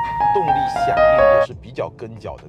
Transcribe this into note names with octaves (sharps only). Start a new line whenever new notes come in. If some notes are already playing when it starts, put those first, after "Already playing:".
Already playing: A#5
G#5
G5
F5
D#5
C#5